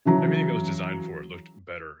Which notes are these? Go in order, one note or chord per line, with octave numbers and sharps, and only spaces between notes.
C#3 E3 F#3 A#5